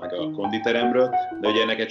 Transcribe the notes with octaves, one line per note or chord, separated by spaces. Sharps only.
D#5
D#3
G5
G6
F#4
F#5
E4
C5